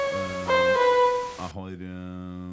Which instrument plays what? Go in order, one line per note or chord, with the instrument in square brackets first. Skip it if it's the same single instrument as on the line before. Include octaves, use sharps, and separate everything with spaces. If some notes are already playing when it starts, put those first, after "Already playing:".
Already playing: [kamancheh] C#5
C5
B4